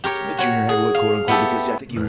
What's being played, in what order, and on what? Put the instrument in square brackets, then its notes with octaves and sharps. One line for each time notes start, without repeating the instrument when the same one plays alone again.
[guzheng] G4 A#4 C#5
F#4 C#5
G#4
F5
B3 E4 G4 A4